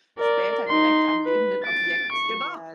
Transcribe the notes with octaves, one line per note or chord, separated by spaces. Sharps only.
A#4 D5
D#4 C6
B4
A6 D7
C#6